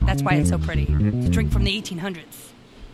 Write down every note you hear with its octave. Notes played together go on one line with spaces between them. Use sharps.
A#1
C#3
D3
F2
D#2
C#2
D2
G#2
B2
F2
D2
A#1